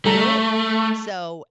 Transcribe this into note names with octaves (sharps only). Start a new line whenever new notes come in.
G3 A3 A4 A#5